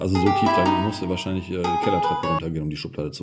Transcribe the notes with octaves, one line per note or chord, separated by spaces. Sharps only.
G#4
G4
E4
D#4
G#4
G#4
B4
C#5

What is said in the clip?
Also so tief, da musst du wahrscheinlich äh, die Kellertreppe runtergehen, um die Schublade zu